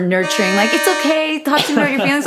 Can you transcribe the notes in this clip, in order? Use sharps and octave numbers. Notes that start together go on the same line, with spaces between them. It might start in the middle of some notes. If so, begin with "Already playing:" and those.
D#4 D5